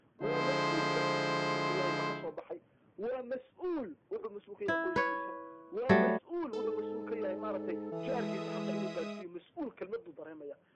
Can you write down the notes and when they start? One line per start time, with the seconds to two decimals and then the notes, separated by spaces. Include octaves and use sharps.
0.22 D3 F3 G#3 E4 C5
4.68 E4
4.96 B4 C#5
5.89 F#3 G3 A3
6.53 G#2 A4
7.92 E3 G#3 E5 D#6